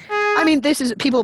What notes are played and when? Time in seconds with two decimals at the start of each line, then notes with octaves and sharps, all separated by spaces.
0.11 G#4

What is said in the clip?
I mean, this is people.